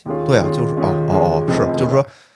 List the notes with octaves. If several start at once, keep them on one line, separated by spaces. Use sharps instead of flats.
D#2 D#3 G#3 C#4 F4
D#2 D#3 G#3 C#4 F4
D#2 D#3 G#3 C#4 F4
D#2 D#3 G#3 C#4 F4
F1 F2 C#3 F3 C4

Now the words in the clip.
对啊，就是哦哦哦，是，就是说，